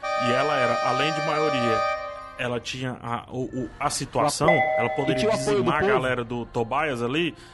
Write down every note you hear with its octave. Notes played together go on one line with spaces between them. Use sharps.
D5 D#5 G5 D6
D#5